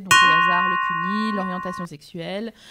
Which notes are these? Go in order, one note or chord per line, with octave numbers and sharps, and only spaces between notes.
C6 C#6 F#6 A#6 D#7 F7